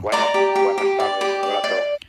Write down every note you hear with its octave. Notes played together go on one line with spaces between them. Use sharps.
D5 A#5 D6
G4
G4
G4
D5
G4
D5
D5